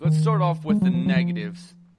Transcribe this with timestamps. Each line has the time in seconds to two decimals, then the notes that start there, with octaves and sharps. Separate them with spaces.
0.05 D#3
0.69 G#3
0.82 F#3
0.94 F3
1.06 F#3
1.16 F3